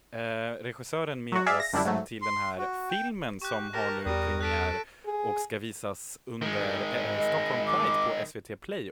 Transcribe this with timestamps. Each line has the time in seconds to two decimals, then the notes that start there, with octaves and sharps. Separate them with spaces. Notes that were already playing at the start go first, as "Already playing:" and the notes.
1.32 F#3 F#4
1.46 G#4 D5 E5 F5
1.60 A#6
1.73 F#2 D3 G3 D4 E4
1.85 G#2 F#3 A3
2.22 C6
2.58 F#4
2.90 G5
3.42 G4 C#6 F#6
3.73 G4 A#4 A5 A#6
4.06 E2 G3 A#4 D#6
4.41 A4 D#6 F6 F#6 B6 D7
5.06 G#4
6.42 D#3 G#3
7.18 D#5
7.66 D6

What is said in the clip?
Regissören med oss till den här filmen som har nu premiär och ska visas under eh, Stockholm Pride på SVT Play.